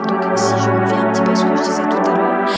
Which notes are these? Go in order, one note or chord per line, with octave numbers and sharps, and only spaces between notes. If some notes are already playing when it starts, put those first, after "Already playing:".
Already playing: F#3 A3 C#4 G4
A2 G3 C#4 F#4
F#3 A3 C#4
F#3 A3 D4
G3 B3 E4 G4